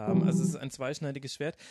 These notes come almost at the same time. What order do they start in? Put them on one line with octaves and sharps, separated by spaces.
G3 F#3 E3